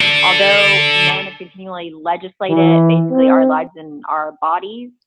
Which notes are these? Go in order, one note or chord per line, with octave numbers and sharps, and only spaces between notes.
A4 D5
E3
C4